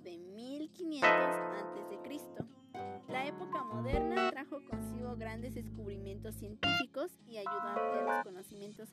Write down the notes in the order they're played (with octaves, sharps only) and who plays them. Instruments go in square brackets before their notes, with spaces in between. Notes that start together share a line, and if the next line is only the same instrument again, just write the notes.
[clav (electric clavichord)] F3 D#4 A4 B4 D#5 E5
[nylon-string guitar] G2 G4 F#5
D3 F#3 G#3
[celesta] C6
[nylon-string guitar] A#2
[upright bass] A#3 [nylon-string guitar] G4 [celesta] A#4 G5
[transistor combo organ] F#4 E5
[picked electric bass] G#1 A3
[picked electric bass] G2 E3 [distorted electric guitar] F5
[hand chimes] F5 B5 C6 E6 F#6
A#3
A4 C5 C#5 D#5 F5 C#6
B3 C#5
G#5 A#5 C6 F#6 G6 A6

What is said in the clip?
de 1500 a.C. La época moderna trajo consigo grandes descubrimientos científicos y ayudó a ampliar los conocimientos